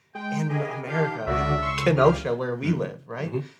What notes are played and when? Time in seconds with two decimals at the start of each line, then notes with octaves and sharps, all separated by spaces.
0.15 G#3 G5
0.49 D#3 A#3 G4 G#4 B4 D#5
0.87 D#3 F4 G4 F5 A5 G6
1.27 C#2 C#3 D4 F4 F#4 D5 E5
1.62 C6 C#6 E6
1.96 G4 F5 F6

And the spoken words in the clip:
in America, in Kenosha, where we live, right?